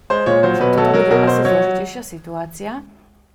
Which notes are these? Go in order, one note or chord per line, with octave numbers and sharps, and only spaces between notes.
G#3 C5
A#2 C#5
F#3 C5
B2 B4
F#3 A4
F#3 A#4
B2 A#4
F#3 C5
F#3 C#5